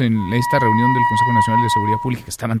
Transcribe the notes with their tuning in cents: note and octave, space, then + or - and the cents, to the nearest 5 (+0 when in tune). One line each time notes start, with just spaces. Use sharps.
B5 -45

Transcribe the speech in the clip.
en esta reunión del Consejo Nacional de Seguridad Pública que estaban